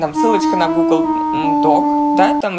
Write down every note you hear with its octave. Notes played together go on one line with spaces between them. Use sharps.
D#4
D#4
E4
D#4
D4
D4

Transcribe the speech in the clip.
там ссылочка на Google Doc, да, там